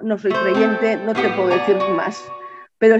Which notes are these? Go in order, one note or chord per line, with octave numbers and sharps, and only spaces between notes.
A3 C5
C4 A4
A2 B3 G4 F#5
D5 F#5 G#5 A#5
F#4